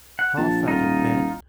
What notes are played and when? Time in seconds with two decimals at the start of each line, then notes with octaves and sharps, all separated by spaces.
0.19 F#5
0.37 A#1 A5
0.68 D#1 D#4 F4